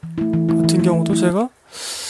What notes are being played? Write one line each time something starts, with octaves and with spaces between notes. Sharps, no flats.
E3
A3 E4
E3
A3 E4
E3
A3 E4
E3
A3 E4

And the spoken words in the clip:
같은 경우도 제가